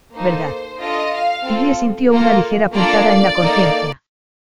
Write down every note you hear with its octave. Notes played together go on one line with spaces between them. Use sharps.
A#3 D#4 A4 C5
D4 F4 A4 D#5
F5
C4 F4 A4
A#3 F4 A4
A#3 D4 F4 A4 D5
A#3 D#4 A4